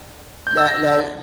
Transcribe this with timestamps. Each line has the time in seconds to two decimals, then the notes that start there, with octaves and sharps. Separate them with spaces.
0.47 G6
0.57 E6
0.68 A#6